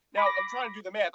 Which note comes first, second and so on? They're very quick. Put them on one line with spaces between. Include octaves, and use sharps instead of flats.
B5 D6 A#6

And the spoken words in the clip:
Now I'm trying to do the math.